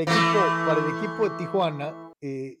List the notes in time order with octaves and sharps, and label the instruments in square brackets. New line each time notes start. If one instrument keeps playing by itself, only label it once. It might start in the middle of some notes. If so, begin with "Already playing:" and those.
[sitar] E3 A3